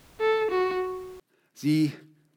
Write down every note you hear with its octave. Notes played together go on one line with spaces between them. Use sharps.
A4
F#4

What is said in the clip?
Sie